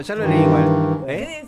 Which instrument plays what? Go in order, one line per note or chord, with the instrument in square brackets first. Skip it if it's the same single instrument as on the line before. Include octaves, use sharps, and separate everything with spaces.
[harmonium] G2 D#3 E3